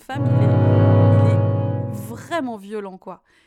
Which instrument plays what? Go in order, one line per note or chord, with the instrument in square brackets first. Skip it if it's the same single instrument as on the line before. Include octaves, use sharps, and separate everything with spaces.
[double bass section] G#2 B2 D#3 E3 C#4